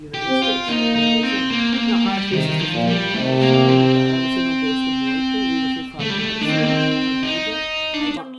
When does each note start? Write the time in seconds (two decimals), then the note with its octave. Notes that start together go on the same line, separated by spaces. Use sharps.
0.14 G4
0.28 C4
0.42 F4
0.68 A#3 D#4
0.96 D#4
1.23 C4
1.51 A#3
1.73 C4
1.78 A#3
2.05 G3
2.32 C3 D#3
2.59 F3
2.74 A#2
2.87 G3
3.14 C3 A3
3.41 A#3
3.69 C4
6.00 A3
6.10 G3
6.19 A3
6.41 D#3 D4
6.49 C4
6.58 A#3
6.66 C4
7.23 D#4
7.94 D4